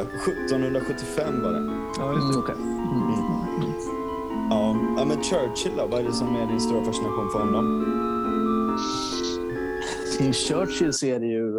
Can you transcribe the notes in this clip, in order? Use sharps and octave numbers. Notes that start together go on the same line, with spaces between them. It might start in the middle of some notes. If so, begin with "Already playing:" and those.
Already playing: D4 G4
A6
G#6
C4 F4 G#4 G#6
A6
B3 E4 G#4 F6
A3 D4 F#4 A4 E6
D#6
C#4 E4 A4 C#6
C6
B3 E4 G#4 D6
A#3 C#4 F4
A#5
B5
A#3 D#4 G4 C6
B5
C#4 F4 A4
C4 E4 A4 C6
B5
A3 C4 E4 A#5
B5
A#3 C#4 F4 G#4 C6
C#6
C#4 E4 G#4 A#5
C#4 F#4 A4
A5
A#3 D4 G4 A#5
B5
A#3 D#4 F#4 A4 A#5
B5
C#4 F#4 A4 C6
D6
C#6
A3 D4 F#4 A4 D6
D#6
A#3 C#4 F4 G#4 E6
E6
D#6
E6
A3 C4 F4 A4 D#6
D6
C4 D#4 G4 E6
C4 F4 A4
A6
C#4 F#4 A4 G#6
G#6
C#4 F#4 A4
C4 D#4 G#4
F6
F#6